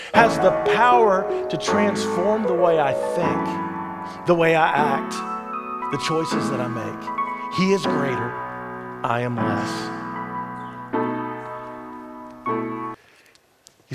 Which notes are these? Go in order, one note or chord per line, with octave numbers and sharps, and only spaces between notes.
D#2 C#3 E3 A3 C#4 D#5
F#5
G#4
F#4
F#4
G#1 G#2 F#3 A3 A4
B4
C#5
B4
D#5
A5
G#1 F#2 E3 A3 B5
A5
B5
B5
A2 F#3 B3 F#4 A4 C#6
E6
D#6
B5
C#6
A2 E3 G#3 B3
B5
C#6
B5
B1 B2 F#3 C#4
B1 A2 E3 B3
B5
B2 A3 D#4 A4
B2 A3 E4 C#6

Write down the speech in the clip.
has the power to transform the way I think, the way I act, the choices that I make. He is greater. I am less. You